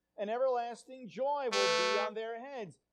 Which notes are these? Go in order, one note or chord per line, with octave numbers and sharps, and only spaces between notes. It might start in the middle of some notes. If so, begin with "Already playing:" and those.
A3 B4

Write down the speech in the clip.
and everlasting joy will be on their heads.